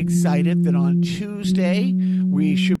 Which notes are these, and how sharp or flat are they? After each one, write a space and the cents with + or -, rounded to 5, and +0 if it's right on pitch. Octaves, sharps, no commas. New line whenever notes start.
F3 -10
F#3 +0